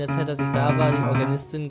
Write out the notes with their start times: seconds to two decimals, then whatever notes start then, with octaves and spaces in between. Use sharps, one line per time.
0.08 C#3
0.39 C#3
0.54 B2
0.69 C3
0.81 C3
0.92 C#3
1.03 B2
1.15 C3
1.22 C#3